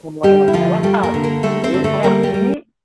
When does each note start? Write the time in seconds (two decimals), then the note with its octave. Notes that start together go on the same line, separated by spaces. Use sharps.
0.23 D3 G3 G4
0.48 E4
0.53 D3 F3 F4
0.83 G3 A3 G4
1.03 A#3 A#4
1.14 D3
1.24 A#3 A#4
1.43 G3 A3 A4
1.64 C4 C5
1.74 D3
1.84 A3 A4
2.03 G3 A#3 A#4
2.23 G3 G4
2.34 G3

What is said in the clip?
como ela, ela sabe. Eu tô aqui